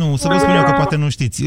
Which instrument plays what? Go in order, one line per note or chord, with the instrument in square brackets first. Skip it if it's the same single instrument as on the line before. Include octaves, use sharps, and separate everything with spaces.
[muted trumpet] C#4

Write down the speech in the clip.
Nu, să vă spun eu că poate nu știți.